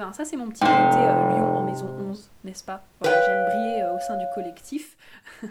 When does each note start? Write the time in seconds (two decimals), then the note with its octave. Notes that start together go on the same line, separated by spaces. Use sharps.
0.62 F1 G#2 C3 G5
3.04 B4 C#5 F5 G5